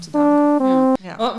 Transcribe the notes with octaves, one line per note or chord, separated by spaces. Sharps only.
D4
C4